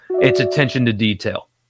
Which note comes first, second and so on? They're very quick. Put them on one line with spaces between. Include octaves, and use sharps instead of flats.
F#4 E5 D5